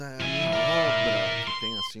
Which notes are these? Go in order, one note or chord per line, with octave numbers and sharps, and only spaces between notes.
F3 E4 G#5
A#4 D5
C6